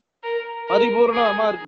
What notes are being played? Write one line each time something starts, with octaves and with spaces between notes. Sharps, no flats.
A#4
A#4
G#4